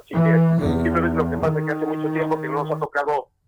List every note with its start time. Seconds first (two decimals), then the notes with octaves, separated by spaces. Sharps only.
0.14 E3
0.62 E2
1.44 D#3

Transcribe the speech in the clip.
Así que simplemente lo que pasa es que hace mucho tiempo que no nos ha tocado